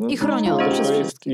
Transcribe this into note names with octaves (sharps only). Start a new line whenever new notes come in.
G#3 D#4
F4
C#4 G#4 C5 D#5
G4